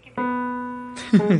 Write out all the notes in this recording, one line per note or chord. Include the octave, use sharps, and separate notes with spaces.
B3
G#3